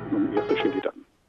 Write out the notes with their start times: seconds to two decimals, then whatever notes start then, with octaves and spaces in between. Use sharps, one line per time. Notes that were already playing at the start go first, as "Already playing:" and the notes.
Already playing: B1 A2 E3 G4
0.37 G#4
0.49 A4
0.60 G#4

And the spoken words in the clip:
an erster Stelle dann.